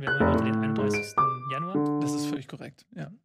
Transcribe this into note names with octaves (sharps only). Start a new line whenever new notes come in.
F#6
F1
A2
G#2
D7
D6
D3